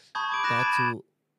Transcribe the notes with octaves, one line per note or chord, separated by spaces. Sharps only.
A5 B5 C#6 D#6 G6 G#6
D6 D7 F#7
B5 F#6 A6 A#6 E7
A5 B5 G#6
G#6